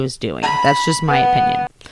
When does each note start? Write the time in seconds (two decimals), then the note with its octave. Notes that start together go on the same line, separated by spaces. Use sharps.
0.42 B5
1.08 B3